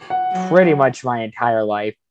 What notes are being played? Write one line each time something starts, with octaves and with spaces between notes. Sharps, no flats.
F#5
F#3